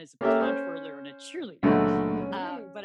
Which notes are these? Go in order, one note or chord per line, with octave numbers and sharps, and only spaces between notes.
A#3 C#4 G4 A4 A#4 E5
C#4 C5
C#2 A#2 D3 F#3 G#3 A3
C#4